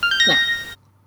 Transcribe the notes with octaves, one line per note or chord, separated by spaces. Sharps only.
F6
G6
A#6